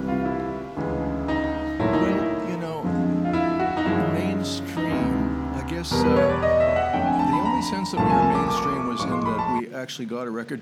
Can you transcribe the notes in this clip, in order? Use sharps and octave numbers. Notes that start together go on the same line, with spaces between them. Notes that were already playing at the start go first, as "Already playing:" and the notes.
Already playing: C2 C3 E3 G3
F4
E4
D2 C#3 E3 G#3
D#4
A#2 F#3 A3 E4
D#4
E4
E4
F2 D3 F3 G#3
F4
E4
F#4
D#4
F#2 C#3 F3 G#3 E4
D#4
D2 C3 E3 E4
E2 B2 G3 A#4
B4
C#5
D5
D#5
E5
F#5
F2 D3 F#3 A3 G5
G#5
A5
B5
A#5
C2 A#2 F3 A3 A5
G#5
A5
D6
D6
C#6
D6
A2 F3 G#3 C#6
C6
B5
A5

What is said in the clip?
Well, you know, mainstream, I guess uh, the only sense that we were mainstream was in that we actually got a record